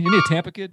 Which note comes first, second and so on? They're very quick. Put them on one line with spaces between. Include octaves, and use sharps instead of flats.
C#6 F6 D6